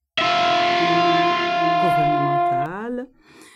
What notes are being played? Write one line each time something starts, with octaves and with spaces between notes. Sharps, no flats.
F4 E5